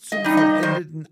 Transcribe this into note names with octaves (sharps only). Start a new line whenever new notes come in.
D#5
G3 D#4
D#5
D#3 C5